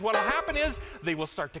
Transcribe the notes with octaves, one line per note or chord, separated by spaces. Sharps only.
G4 G#4 B4 C#5 D#5